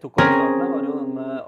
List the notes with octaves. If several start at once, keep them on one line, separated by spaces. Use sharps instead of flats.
C4 C#4 G#4 A#4